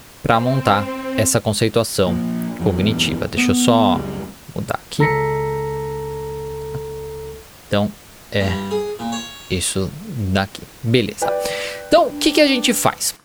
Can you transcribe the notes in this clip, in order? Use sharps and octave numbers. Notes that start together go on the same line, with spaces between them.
C4
A#2 F3
F2 F3 F#3
B1 E2 G2
B3
C#2 F#2 G3 G#3
C#2 A4 A#5 A#6 B6 C#7
G2
G#4
A#2
C#5
B4 D5 G5
D4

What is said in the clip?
para montar essa conceituação cognitiva. Deixa eu só mudar aqui. Então, é isso daqui. Beleza. Então, o que, que a gente faz?